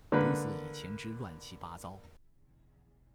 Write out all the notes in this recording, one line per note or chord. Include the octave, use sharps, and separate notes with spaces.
D3 A#3 A#4 B4